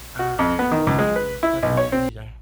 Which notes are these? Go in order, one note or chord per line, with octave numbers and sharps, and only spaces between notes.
F#4
F2
B3
D#3
C#2
G#3
B4
E4
B1
C#5
C4